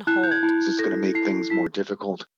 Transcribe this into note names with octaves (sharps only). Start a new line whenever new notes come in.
E4 F#6
G6
G#6
E4
A4 A#6
E4 C7
E4 B6